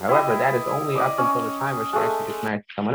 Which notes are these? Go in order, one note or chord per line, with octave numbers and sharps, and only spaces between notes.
E4 G4 D#5
D5 D#5 D6
C#4
G#3 A3